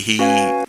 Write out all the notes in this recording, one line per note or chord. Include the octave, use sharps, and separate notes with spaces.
C#4 F#4 B4 F5 G#5